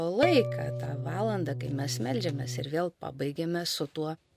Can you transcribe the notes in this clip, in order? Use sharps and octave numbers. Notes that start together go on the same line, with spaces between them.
B2 D5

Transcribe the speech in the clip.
laiką, tą valandą, kai mes melžiamės ir vėl pabaigiame su tuo